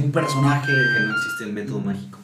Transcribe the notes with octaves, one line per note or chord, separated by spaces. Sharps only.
C6
G6
F6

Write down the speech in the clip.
un personaje... Que no existe el método mágico.